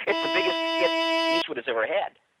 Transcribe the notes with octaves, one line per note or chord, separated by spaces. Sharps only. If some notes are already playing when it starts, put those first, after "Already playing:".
E4